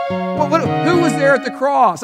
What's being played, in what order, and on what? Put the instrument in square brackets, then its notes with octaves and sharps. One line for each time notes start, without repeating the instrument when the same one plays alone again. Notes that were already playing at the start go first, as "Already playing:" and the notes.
Already playing: [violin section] C#5 F5
[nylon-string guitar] F#3
C#3
[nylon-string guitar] D#3 [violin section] D#5 F#5
[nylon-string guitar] C#4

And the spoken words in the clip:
Well, what, who was there at the cross?